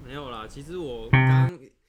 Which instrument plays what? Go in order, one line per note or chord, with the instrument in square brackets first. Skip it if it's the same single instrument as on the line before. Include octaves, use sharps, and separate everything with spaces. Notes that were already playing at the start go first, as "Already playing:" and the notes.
[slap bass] C3